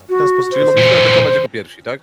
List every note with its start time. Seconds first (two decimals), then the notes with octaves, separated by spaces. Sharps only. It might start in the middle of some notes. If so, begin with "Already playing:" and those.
0.09 F#4
0.51 C5
0.78 A#2 E3